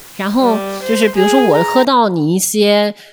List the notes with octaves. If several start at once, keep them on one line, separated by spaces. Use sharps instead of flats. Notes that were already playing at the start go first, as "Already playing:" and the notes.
G3
C5
G#4
A#5